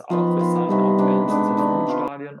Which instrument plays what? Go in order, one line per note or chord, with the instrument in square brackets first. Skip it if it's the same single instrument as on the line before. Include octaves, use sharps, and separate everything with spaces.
[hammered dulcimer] D#3 B3 F4 [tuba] F3
[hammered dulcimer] D#3 B3 F4
[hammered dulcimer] C3 D#3 B3 D4 [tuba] G3
[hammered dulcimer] C3 D#3 B3 D4
[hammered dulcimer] C3 D#3 B3 D4 [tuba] G#3
[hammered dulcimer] C3 D#3 B3 D4
B3 F4 B4